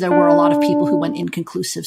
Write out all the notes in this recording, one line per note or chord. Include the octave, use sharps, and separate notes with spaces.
D4